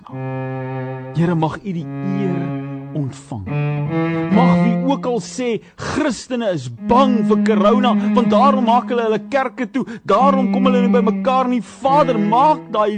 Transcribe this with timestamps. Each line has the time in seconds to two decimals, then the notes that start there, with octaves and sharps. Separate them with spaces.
0.12 C3
1.80 C#3
3.48 D3
3.89 E3
4.31 F3
6.82 G#3
10.17 G3
11.85 E3